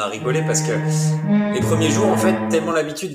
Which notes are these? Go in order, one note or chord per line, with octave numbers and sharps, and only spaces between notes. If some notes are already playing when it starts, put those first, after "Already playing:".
D#3
G#3
A2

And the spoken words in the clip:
a rigolé parce que les premiers jours, en fait, tellement l'habitude